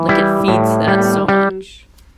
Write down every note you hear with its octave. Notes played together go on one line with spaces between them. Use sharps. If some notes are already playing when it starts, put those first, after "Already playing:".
Already playing: E3
G3 E4
A2
G3
G3